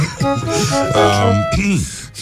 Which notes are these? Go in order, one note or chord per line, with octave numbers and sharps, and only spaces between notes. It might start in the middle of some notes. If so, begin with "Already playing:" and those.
C#4 D#6
E4 G#4 D#6
C#4 E5
E4 G#4 F#5
A#3 E5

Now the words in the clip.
Um,